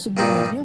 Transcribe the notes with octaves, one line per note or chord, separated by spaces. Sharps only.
G2 A#2 D#3 G3 C4 D#4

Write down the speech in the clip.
sebenarnya